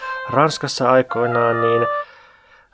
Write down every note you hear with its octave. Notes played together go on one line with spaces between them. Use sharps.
C5
F5
D#5
D5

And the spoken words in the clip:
Ranskassa aikoinaan, niin